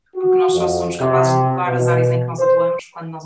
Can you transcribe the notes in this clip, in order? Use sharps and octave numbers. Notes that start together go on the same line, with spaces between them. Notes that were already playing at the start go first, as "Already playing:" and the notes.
F#4
F2
C3
B2
C5